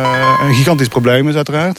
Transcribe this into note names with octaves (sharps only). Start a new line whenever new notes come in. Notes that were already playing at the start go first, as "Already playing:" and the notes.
B5
G#6
C6